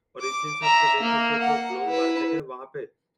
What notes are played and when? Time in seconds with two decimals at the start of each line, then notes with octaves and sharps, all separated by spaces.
0.21 D6
0.62 E5 A#5
1.00 A#3
1.39 F#5
1.85 E4 B4